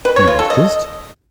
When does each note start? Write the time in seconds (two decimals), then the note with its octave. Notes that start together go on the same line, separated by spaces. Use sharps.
0.05 B4
0.16 C#5
0.28 F4
0.39 A4
0.50 D#5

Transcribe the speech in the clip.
Wenn du möchtest.